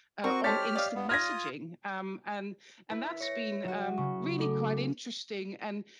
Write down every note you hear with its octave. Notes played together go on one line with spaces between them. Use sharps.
C4 F#4 A#4 C#6
G#3 G4 A4 C5 C#5 F6 A6 B6
D5 D#5 F5
G2 B3
F4 D#6 F6 G#6 A#6
E4 B4
C#5 A#6 C#7
F#3 F#4
C#3 C#6
A3 A4 D6